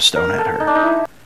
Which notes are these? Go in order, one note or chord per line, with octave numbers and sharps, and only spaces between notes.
A#4
A4
D#4
D4
D#4
E4